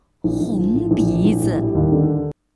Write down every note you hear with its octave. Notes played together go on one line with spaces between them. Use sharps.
A#1
A#1
F3
A2
A#1
F3
A#1
A2
G3
D#2
D3